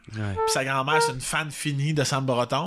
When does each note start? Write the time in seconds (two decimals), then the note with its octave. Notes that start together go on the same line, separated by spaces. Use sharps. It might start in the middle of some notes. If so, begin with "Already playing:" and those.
0.37 A4
0.92 A#4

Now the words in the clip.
Ouais. Puis sa grand-mère, c'est une fan finie de Sam Breton.